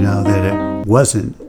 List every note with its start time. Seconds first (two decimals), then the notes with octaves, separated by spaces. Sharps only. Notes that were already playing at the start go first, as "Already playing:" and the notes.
Already playing: F3 C4 C#4
0.08 F4
0.25 F#2 D#4
0.43 G3
0.51 D#4
0.60 C4